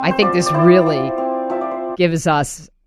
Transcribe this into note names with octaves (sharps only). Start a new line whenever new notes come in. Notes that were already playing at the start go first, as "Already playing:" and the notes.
Already playing: C4
C5
F3 D5
D5
E4 C5
F3
C4
F3 E5
D5
C5